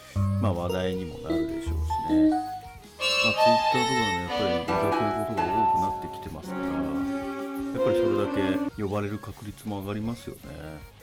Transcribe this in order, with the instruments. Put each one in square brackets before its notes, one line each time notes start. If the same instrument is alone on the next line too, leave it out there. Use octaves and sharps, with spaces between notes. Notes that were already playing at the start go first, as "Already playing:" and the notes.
[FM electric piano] G2
A#4
E4
D#2
A5
D#4
F#5
[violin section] C5 D5 C#6 E6 F6
D#5 G#5 A5
A4 A#6
B3 D5
[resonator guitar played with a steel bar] E3 G3 B3 D4 E4
E4 F#4 G#5
G#2 F#3 A5
[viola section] F#3 C4 C#4
C#4 G4
B3 F4 A#4 C5
C#4 D4